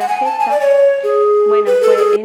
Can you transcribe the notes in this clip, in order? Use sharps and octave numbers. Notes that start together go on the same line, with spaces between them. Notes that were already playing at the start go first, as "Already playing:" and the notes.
F#5
G#5
A5
G#5
D5
C#5
G#4
B4
A4
G#4